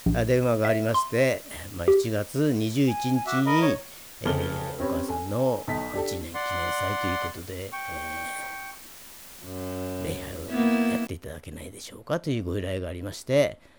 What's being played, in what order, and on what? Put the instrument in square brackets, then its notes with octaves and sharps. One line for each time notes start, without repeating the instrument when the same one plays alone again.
[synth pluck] A#1
E5
C6
G4
[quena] G#5
G#5
[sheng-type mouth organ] F#4 E5 [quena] D6
[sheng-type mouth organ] A#4 D#5 [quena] B5
[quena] C#5
[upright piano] F2 C#3 F6 G7
C4 C#4 G4 B4
A4 G#5
B1 B6
D4 G4 A4
[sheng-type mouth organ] D5 F#5 C6
G5 C#6
[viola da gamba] F#2
A#3 B3 E4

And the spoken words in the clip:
電話がありまして、まあ、1月21日に、えー、お母さんの1年記念祭ということで、えー、礼拝をやっていただけないでしょうかというご依頼がありまして、